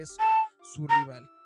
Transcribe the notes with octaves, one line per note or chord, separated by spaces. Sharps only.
A5
A#5